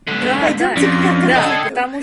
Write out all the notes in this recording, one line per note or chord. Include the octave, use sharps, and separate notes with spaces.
G#2 D3 B6
F2 C#4 D4 A#6
D3 A4 D#5 G5 D#6
G#6 C7 C#7